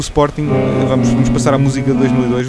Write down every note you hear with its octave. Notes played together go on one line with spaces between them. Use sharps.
G2 C3 G#3
B2 A#3 C#4
C#3
A3 B3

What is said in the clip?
Sporting, uh, vamos, vamos passar à música de 2002.